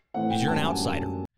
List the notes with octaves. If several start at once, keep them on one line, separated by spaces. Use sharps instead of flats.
A2 E3 A3 C4 F#5
G5
F#2 D3 G3 A#3 C#4 A5
G#5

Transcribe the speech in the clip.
is you're an outsider.